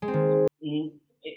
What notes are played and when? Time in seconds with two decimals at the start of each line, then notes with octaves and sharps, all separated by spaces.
0.02 G#3
0.08 C4
0.14 D#3